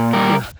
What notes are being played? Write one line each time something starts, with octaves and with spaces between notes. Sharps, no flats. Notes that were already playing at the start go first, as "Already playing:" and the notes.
Already playing: A#2
G3 A#4